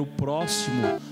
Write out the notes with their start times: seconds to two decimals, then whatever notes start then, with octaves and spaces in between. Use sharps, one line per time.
0.41 G#3 G#4
0.83 E4 G4 F5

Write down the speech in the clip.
o próximo